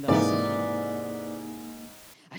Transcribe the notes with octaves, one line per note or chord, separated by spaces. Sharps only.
G#2 C3 E3 A#3 B3 D#4 D5